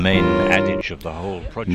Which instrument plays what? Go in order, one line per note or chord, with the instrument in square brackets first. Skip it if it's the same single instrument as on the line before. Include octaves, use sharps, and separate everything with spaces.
[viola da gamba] G2 F4 A#4 [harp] E3 G3 C#4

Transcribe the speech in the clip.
main adage of the whole project.